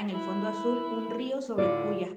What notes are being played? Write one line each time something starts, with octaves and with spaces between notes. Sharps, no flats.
E3 E4
A2 D3 F4 D5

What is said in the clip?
en el fondo azul un río sobre cuyas